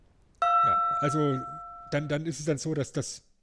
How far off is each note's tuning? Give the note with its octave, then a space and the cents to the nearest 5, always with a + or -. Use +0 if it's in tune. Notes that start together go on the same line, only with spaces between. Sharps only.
F5 +0 E6 +20